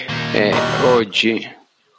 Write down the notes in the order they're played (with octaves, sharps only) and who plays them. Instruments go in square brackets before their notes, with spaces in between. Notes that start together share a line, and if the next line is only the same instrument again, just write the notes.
[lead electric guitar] D#2 A#2 [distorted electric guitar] A#3 D#4
[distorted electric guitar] G2 B2 [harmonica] G3 F#4 [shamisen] D#4 F4